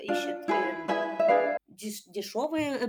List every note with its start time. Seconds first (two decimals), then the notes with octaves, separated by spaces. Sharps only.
0.08 D4 F4
0.48 E4 G#4 B4
0.88 E4 G#4 B4 E5 G#5
1.19 E5
1.28 D4 G#4 B4 D5 F5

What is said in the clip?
ищет эм, дешевые